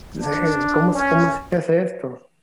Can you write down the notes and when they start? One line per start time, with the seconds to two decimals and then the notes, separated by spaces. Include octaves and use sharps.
0.19 D4
0.94 C#4